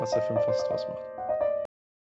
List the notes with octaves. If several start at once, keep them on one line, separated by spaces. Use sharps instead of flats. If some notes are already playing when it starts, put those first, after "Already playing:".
Already playing: C5 A5
D#5
D5
C5
D5
D#5
F#5
D#5
D5